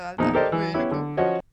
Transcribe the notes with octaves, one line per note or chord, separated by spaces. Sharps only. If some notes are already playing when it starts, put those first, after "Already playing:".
E2 A#2 F3 D#4
G4 A4 A#4 C5 D5 D#5
E3
B3 C#4 E4 G4
D3
F3 C#4 F#4 C#5 D#5